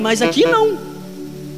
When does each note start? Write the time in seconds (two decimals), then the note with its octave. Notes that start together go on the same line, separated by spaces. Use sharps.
0.23 E3
0.44 E3